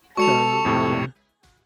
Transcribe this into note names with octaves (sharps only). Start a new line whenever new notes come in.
G#3 F#4 A4 C#6 C#7 F7
F2 A2 C3